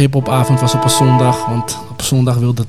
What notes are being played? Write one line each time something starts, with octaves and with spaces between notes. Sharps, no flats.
E4 A4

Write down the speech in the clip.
hip-hopavond was op een zondag. Want op zondag wilde